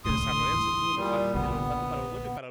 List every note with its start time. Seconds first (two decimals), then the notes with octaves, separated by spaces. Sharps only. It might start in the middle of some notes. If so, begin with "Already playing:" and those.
0.05 A2 D3 C6 D#6
0.53 E2
0.96 A#2 G3
1.34 A#1 D3 B3